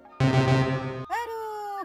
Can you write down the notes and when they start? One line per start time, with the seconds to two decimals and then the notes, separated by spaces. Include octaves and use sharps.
0.20 C3
0.34 C3
0.48 C3